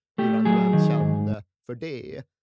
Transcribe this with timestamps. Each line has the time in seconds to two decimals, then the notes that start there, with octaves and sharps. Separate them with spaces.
0.18 A3 G4
0.45 F#3 G#4
0.73 D#3
1.00 G#2